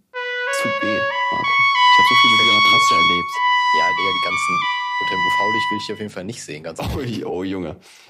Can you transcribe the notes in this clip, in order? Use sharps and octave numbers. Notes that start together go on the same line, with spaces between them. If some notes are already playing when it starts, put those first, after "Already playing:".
B4
C#5
C#5
B5
C#6
B5
C#6
B5
C#6
D6
B5